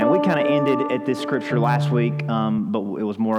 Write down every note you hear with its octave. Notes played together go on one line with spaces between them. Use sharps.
D4
A4 D5
D4
A4 D5
D3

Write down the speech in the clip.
And we kind of ended at this scripture last week, um, but it was more